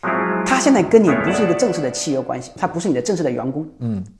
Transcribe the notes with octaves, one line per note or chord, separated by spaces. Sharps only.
F3 F#3 G#3 C4 E4 F4
G#3 A3 B3 E4 F4 C#5
D5 F#5 A5